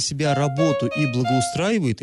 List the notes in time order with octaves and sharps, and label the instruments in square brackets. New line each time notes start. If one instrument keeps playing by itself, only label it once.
[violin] F5
C#5
D#5
F5